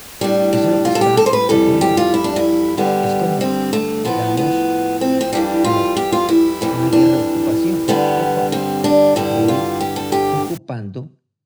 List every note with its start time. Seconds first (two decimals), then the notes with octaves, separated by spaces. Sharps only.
0.21 A2 G3 D4
0.53 D4
0.85 F4
0.95 A4
1.01 G4
1.17 A4
1.26 C5
1.33 B4
1.49 F2 E3 G3 A4
1.81 G4
1.97 F4
2.14 E4
2.24 D4
2.36 E4
2.77 G2 D3 G3 B3
3.41 C4
3.73 A3
4.05 A2 F3 B3
4.37 B3
5.01 C4
5.21 C4
5.33 F2 E3 G3 D4
5.64 F4
5.97 G4
6.12 F4
6.29 E4
6.61 F2 E3 G3
6.93 D4
7.88 G2 D3 G3 B3
8.52 C4
8.84 D4
9.16 G2 D3 G3 E4
9.48 F4
9.81 G4
9.96 A4
10.12 G4